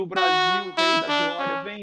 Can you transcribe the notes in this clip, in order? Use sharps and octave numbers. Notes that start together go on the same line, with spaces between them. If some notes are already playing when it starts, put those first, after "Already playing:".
F#4
E4
D4
C#4